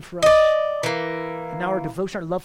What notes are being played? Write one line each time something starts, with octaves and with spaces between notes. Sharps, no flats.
D5 D#5
E3 A#3